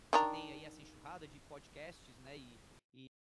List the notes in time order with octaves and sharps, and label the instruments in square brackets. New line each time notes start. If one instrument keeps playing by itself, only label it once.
[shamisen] D#3 D4 A#5